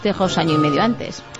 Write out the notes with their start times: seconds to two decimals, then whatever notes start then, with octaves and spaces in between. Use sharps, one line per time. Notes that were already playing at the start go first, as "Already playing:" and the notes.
0.23 D2 G2 F6
0.47 C#2 G#2 D4 D#6